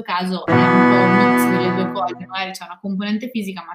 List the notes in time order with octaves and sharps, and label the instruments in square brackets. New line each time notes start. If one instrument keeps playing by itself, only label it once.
[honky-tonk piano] B2 E3 [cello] B3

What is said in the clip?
caso è un po' un mix delle due cose, magari c'è una componente fisica ma